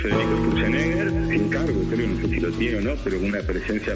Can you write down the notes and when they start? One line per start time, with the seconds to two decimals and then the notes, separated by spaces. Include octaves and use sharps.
0.11 A#2 E3 A4 C#5